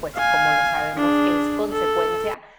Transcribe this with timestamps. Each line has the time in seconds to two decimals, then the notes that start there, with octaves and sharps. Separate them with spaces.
0.15 F5 G#5
0.97 D4 G#4
1.73 A4